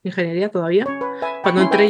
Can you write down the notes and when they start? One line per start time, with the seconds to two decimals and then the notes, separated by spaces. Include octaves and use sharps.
0.86 C#4 C#5
1.01 B4
1.22 B4 E5 G#5
1.44 G5 B5 C#6
1.57 C#4 E4 C6
1.71 B4 E5 G5 G#5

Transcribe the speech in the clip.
ingeniería todavía. Cuando entré